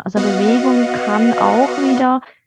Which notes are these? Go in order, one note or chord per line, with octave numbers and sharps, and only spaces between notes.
B3 F#4 D#5 F5 F#5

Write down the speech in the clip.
Also Bewegung kann auch wieder